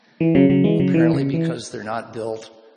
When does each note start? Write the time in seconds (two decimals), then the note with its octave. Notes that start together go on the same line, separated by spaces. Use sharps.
0.20 E3
0.35 C#3 F#3
0.50 C#3 F#3
0.64 E3 G#3
0.80 C#3 F#3
0.94 E3
1.13 C#3
1.34 E3